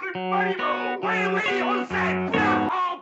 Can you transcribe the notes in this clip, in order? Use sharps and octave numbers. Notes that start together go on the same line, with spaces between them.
F#3
B3 F#4 C#5
F#3
B3 F#4 C#5
F#2 F#3
F2 G#2 B3 F#4 C#5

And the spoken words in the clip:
rue Oui, oui, on le sait Plus un franc,